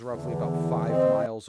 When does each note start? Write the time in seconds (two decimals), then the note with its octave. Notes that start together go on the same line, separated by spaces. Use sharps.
0.11 E2 D3
0.89 C4 D#5